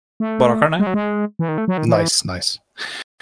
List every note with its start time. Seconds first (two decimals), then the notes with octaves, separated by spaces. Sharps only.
0.20 A3
0.79 G#3
0.87 F#3
0.94 G#3
1.39 E3
1.49 D#3
1.58 A3
1.68 F#3
1.78 D#3
1.88 E3